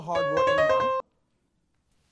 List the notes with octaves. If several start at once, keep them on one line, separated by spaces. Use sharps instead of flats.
C#5
C5
C#5
D#5
C5
C5